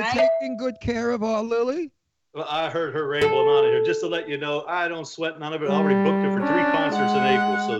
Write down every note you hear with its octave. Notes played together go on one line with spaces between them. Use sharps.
E5
A4
G3
C#4 D4
G#3 F#5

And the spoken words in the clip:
Right? taking good care of our Lily? Well, I heard her rambling on here. Just to let you know, I don't sweat none of it. I already booked her for three concerts in April, so